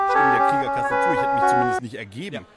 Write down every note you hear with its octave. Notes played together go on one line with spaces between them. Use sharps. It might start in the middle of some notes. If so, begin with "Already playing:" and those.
Already playing: G4
B4
C#4 A4 C#5
C#4
C#4
C#5
C#4 B4
C#4
F#4